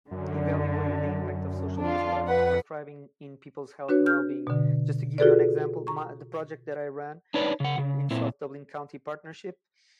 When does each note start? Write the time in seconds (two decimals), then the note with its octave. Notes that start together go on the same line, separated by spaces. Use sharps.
0.11 F#2 D3
1.79 F2 D4 F4
2.26 B4 F#5
3.89 D4 F#4 B4 C#5
4.06 F6 G6
4.47 B2 D3
5.18 F4 F#4 G#4 A4 B4 D5
5.87 A#5 C#6
7.34 D4 D#4 B4 C#5 D5
7.60 C#3 F#5
7.78 C#3
8.11 A#2 C4 E4